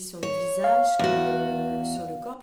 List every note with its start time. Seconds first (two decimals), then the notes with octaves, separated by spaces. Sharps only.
0.23 C#5
0.64 F5
0.99 E2 F#4